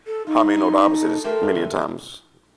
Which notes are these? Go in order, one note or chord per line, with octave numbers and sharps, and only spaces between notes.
A4
D#4 F4
G#5 C6
A4
A3 G4 A#4 C5
D3